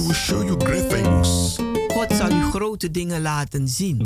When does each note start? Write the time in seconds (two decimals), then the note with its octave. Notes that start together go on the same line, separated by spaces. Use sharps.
0.10 G5
0.29 F2
0.60 C4
0.90 G3
1.04 F2
1.59 A#3
1.75 A4
1.90 E5
2.10 G#3
2.30 D4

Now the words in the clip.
will show you great things. God zal u grote dingen laten zien.